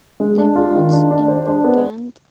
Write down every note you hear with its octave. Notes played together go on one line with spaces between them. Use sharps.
G#3
D4
F4
D#3
D4
D4
C5
D4
B3